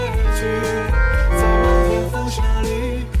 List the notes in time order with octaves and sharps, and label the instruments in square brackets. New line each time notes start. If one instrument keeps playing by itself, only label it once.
[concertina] D#4 G#4
A#4 C5
[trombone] F3 [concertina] G4 D5 C#6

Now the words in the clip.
局，在漫天风沙里